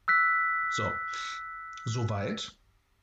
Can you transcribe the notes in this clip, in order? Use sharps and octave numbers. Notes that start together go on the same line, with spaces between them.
E6 F#6 B6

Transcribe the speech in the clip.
So, soweit.